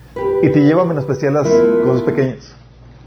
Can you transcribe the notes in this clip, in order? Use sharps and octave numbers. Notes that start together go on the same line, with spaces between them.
G4 B4
A3 B3 E4 F4 A#4